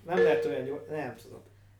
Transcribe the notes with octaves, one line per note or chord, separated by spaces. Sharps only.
A#4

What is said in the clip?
Nem lehet olyan jó, nem tudom.